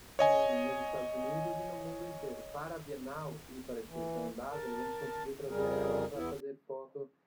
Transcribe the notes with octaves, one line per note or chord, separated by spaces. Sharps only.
C#5 D#5 G#5
E3
A#4 A5
F2 C#3 G3 G#4 A#4
E2 B3 E4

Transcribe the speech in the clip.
em, nos Estados Unidos e no mundo inteiro. Para a Bienal e para a exposição em Basel, a gente conseguiu trazer ela para fazer foto